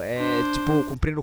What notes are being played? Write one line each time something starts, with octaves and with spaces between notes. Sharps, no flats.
D4 C5